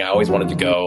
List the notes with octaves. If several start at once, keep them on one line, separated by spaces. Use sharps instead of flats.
F2 G#4
F#4
D#3
F4
C#3